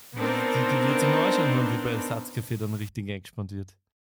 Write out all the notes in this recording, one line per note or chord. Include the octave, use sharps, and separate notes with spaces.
B3 C4 D4 D#4 A#4 C5